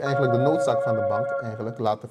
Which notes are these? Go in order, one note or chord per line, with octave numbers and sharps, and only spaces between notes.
C#5 F5